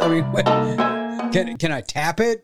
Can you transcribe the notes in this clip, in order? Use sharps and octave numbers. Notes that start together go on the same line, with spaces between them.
E4 D5
C2
A#3 D#4 A4
A#3 A4 C5 E5 G#5
B3